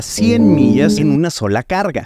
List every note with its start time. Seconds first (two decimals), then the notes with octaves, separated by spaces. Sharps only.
0.18 G#2
0.39 D4
0.60 G#3
0.81 G#3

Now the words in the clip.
100 millas en una sola carga.